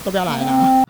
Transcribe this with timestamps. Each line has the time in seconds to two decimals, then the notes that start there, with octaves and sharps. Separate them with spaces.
0.29 A#3
0.39 C4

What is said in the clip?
都不要来啦！